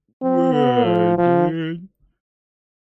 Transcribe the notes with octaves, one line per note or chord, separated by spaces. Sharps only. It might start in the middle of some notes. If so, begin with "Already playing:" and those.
C4
B3
F3
F3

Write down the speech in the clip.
whoa dude